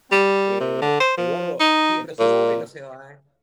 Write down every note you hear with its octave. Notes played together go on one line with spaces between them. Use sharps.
G3
C3
D3
C5
F3
D#4
A#2